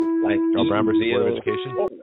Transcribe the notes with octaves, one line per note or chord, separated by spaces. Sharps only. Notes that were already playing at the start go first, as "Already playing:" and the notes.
Already playing: E4
F#4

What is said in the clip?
Like Oh, Brown versus Board of Education? Florida.